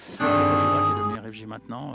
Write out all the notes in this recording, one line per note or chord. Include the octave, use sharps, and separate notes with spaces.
G2 D3 D#3 C4 D4 G#4